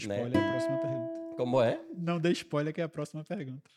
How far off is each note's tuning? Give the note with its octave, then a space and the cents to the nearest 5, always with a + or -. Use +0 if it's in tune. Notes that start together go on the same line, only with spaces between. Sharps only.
E4 +0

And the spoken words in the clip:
spoiler, é a próxima pergunta. Como é? Não dê spoiler, que é a próxima pergunta.